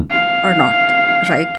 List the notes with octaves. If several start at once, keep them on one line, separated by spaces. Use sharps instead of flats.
F5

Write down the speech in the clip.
Or not, right?